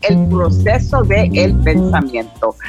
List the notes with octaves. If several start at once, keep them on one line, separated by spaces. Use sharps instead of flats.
F3
F2
F#2
D#1
D#1
F2
G2
B1
F#3
F2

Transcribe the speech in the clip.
el proceso del el pensamiento